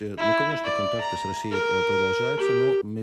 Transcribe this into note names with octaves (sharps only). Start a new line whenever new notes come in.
E4
D5
A#5
A#4
G4